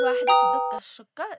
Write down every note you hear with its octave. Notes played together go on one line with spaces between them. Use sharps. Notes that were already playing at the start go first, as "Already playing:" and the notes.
Already playing: B4
G5 A#5 D#6